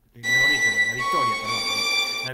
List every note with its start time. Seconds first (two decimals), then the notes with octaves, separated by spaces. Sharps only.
0.24 B6
0.99 C#6
1.48 D6